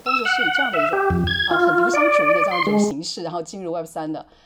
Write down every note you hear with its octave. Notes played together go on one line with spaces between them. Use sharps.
E6
F#5
E5
G4
F2
G#6
F4
D5
C6
G#3